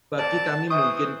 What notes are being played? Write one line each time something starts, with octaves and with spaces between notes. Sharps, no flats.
F2 A#2 D5 A5
E3 C5 C#6 D#6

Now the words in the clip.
bagi kami mungkin